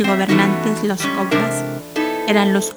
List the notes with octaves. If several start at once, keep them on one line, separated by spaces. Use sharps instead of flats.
C4 E5
E3 A3 B3 C#4 D#4 F#4
G3 G#3 C#4
C3 G#3 D4 A#4 E5
B3 D#4 E4 A4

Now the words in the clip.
y gobernantes, los Cobdas, eran los